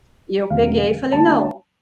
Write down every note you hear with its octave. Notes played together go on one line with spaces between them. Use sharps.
E1 D2 C#3 F#3 F5
D2 D3 G3 A#3 A5